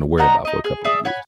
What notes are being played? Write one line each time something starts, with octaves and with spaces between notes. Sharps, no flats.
D4 D#4 F#5 A#5
D#4 D#5
G#4
G#4 D5 E5 D#6
C#5 F#5 G#5 B5